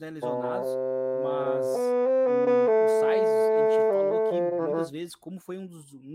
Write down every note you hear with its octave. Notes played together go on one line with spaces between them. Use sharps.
B2
B2
C3
C3
B3
C4
B3
B3
A3
G3
A3
F3
F3
E3
D3
E3